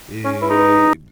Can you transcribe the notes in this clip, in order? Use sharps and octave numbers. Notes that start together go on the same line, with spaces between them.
C#4 C#5
E4 B4
D#4 G#4
B4